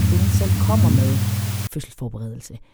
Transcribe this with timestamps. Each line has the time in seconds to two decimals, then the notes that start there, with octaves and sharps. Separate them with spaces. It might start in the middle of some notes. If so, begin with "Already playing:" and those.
Already playing: F2 G#2
0.35 G2
0.43 F2
0.56 G2
0.69 F2 G#2
0.83 G2 A#2
0.96 G2 A#2